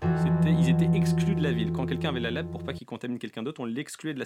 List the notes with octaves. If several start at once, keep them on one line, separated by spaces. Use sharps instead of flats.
F2 E3 F#4